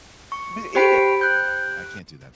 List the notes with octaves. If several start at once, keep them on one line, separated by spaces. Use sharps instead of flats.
C#6
G4 C5 G5 B5 B6 D7
F#6 G6